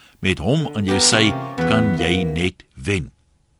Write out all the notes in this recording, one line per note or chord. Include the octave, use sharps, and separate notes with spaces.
D3
B3 G4 A#4
C3 A#3 C#4 F4
E2 B3 B4
A#3